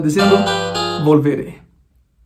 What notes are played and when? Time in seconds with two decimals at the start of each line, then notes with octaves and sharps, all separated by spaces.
0.19 G2 F3 D5 F5
0.46 G4 B4
0.75 F4 G#4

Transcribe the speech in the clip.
dizendo, volverei.